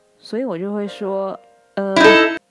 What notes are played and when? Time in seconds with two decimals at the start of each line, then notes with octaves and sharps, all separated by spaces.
1.96 E4
2.00 D#4
2.04 A4